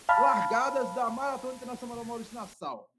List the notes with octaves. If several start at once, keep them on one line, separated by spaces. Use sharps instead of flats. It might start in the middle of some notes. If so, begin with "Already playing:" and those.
F5 A5 B5 F6